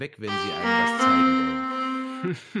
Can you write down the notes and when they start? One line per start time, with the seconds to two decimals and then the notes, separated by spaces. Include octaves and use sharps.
0.27 G4
0.62 A#3
0.98 C4
1.70 C4